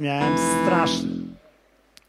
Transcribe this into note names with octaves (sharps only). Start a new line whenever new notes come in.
F1 E3